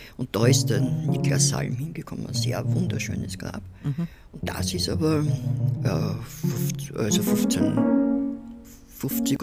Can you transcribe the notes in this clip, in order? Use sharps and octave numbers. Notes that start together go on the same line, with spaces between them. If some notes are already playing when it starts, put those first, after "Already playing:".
A#2 C#3
B2 D#3
C#3 F3
G#2
A#2
B2
A#2
G#2
F#2
F2
F#2
F2
F#2
G#2
B2
A#2 C#3
A#2 C#3
B2 D#3
C#3 F3
F3 G#3
G#3 B3
A#3 C#4
B3 D#4
A#3 C#4
A#3 C#4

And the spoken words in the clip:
und da ist der Niklas Salm hingekommen, ein sehr wunderschönes Grab. Mhm. Und das ist aber äh, 15, also 15 50